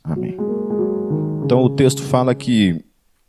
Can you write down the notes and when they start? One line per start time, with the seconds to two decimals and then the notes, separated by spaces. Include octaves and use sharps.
0.16 F#3
0.38 G#3
0.47 A#3
0.70 G#3
0.79 F#3
1.10 D#3
1.42 C#3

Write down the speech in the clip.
Amém. Então o texto fala que